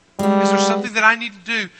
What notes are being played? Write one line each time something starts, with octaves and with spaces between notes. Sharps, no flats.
G3 G#3 B3